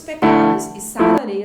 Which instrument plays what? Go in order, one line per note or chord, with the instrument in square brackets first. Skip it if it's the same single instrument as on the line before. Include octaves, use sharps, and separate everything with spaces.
[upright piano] D3 A3 E4
F3 A3 E4